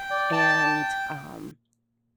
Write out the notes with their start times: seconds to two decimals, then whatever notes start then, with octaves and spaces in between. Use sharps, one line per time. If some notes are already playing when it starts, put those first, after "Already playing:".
Already playing: G5
0.11 D5
0.33 G5 A5
0.55 G5